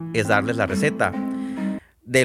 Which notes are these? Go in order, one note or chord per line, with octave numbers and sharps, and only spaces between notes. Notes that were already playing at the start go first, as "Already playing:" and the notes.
Already playing: E3
C4
G3 A3
G#3 C4
G3 D#4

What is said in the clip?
es darles la receta de